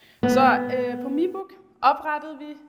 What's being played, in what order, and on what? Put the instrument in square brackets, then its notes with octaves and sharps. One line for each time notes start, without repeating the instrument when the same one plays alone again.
[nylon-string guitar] B3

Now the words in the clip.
Så øh, på MiBook oprettede vi